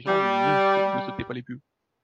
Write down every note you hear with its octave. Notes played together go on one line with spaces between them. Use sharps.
G3